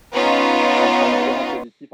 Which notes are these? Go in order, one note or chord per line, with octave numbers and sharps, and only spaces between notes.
B3 C#4 D#4 F4